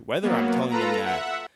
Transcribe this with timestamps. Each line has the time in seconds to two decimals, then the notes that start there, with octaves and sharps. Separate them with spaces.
0.22 F#3 A#3 B3
0.70 F4 A4 B4 A#5
1.04 E5 F#5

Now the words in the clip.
Whether I'm telling them that